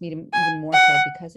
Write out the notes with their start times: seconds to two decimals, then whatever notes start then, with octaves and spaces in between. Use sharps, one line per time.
0.33 G#5
0.73 F#5